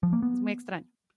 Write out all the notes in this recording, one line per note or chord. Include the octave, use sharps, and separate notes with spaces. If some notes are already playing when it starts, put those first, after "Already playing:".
F3
A#3
B3